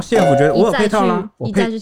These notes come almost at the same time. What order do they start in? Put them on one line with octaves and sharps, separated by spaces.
F#5 C#5 F5